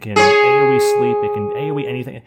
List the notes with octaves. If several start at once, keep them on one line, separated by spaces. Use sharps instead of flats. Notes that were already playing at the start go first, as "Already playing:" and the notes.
G#4 C#5